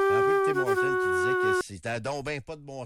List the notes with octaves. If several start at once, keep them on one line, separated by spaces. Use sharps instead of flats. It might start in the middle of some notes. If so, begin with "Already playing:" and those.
Already playing: G4
F#4
G4
F#4